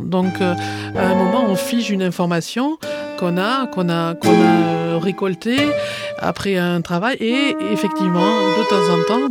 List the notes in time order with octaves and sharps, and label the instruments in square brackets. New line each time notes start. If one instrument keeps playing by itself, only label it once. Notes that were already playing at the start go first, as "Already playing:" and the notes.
[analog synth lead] G#2 [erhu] G5
[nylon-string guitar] A#3 [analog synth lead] C4 [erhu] A4 [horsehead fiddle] C#5
[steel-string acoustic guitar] D4
A3 E4 G#4 G5 G#5
[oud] D5
[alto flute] D#4
[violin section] B4
[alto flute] G#4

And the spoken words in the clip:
Donc, euh, à un moment, on fige une information qu'on a, qu'on a, qu'on a euh, récoltée après un travail, et effectivement, de temps en temps,